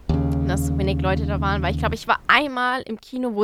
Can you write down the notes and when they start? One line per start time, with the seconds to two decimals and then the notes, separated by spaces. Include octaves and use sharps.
0.09 D#2 C#3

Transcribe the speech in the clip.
dass so wenig Leute da waren, weil ich glaube, ich war einmal im Kino, wo